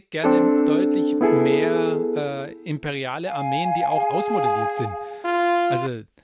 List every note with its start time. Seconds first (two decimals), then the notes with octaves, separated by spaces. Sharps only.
0.24 C4 D4 A4
1.21 B3 E4 G#4 A4
3.27 F5 G#5
3.97 G#4
5.25 F4